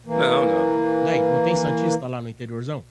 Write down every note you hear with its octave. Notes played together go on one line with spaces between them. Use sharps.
E3 A#3